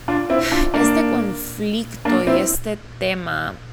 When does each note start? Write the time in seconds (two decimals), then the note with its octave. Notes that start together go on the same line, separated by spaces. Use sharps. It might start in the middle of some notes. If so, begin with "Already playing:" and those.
0.08 D4 F4
0.30 C4 E4
0.52 D4 F4
0.74 A#3 D4
2.05 A#3 D4
2.27 C4 E4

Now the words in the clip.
este conflicto y este tema